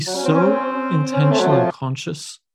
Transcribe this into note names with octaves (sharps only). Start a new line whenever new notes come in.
F#3
C#4
C4
C#4
C4
C#4
C4
A3
F#3
F3